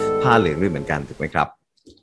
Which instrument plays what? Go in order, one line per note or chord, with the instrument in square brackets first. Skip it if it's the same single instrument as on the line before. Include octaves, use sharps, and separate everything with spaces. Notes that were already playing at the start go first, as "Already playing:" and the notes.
Already playing: [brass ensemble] G#2 D#3 G3 B3 A4
F2 C#3 F3